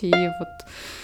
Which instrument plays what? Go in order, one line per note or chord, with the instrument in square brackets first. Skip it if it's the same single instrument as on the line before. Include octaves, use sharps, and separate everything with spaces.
[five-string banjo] F5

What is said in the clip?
И вот